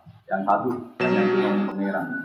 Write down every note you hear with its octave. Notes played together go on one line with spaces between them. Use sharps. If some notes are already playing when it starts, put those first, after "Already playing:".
B2 F#3 E7